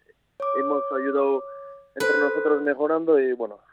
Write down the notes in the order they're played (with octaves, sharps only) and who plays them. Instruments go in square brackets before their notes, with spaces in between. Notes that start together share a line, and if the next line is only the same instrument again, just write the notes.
[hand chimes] C#5 D6
[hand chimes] A4 C5 [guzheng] B4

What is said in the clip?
hemos ayudado entre nosotros mejorando y bueno,